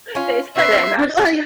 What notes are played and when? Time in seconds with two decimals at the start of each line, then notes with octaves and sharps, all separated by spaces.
0.15 C#4 F4
0.56 B3 C#4 E5 C6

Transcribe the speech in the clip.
等一下，对，然后就